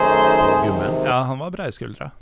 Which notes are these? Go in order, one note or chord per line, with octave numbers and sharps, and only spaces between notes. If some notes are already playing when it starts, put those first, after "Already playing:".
Already playing: F#2 D#3 A3 D#4 G#4 C5
C3 D#3 G#3